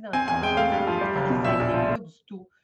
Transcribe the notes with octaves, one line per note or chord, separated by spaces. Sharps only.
C4 G#5
E2 G#5
G#3 G5
A3 F5
G2
F3
G3
F#1
B2
A#1 E5
A#1
F3